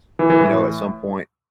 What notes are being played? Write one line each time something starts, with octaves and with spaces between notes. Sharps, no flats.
E3
E3
A2